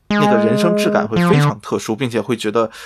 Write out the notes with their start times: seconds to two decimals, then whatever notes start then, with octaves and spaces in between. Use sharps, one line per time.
0.10 G#3
1.16 F3
1.33 D3